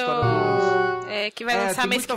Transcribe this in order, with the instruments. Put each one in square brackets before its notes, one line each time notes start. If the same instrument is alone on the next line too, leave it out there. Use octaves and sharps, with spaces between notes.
[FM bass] A#2 [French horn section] F#3 G4 [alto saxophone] F#4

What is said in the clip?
história dos. É, que vai é, lançar mês muito...